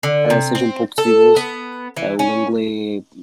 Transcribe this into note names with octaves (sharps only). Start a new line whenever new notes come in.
D3
C3
C4
A4
B3
E3
C#4